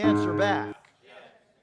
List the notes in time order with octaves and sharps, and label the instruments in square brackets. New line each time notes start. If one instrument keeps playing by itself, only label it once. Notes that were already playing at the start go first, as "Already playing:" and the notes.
[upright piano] G#2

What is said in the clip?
answer back?